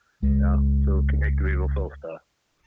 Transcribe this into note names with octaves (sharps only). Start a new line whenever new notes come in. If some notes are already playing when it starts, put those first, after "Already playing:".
C#2 G#3